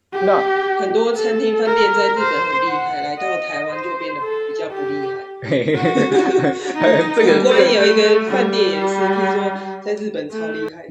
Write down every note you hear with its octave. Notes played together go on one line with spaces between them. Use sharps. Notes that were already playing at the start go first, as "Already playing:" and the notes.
G4
A4
A#4
C5
F#5
D#5
C5
A4
G4
F#4
D#4
G3
A3
G3
A3